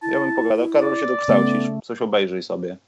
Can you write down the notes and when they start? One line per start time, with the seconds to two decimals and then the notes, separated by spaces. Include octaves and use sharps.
0.03 E4 A5
0.82 D5
1.28 C#3 A3 B3